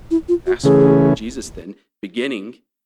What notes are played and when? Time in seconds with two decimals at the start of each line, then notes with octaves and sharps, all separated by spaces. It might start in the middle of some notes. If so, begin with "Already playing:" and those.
0.11 E4
0.29 F4
0.46 F#4
0.64 C#3 E3 A3 C#4 G#4